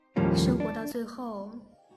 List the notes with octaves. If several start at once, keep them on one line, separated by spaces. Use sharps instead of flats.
D#2 A2 F3 G3 A#3 C#4
D4